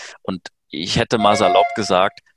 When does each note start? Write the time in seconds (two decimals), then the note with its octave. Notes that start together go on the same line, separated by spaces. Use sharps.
1.19 F5
1.30 C#5
1.41 F5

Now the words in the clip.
Und ich hätte mal salopp gesagt,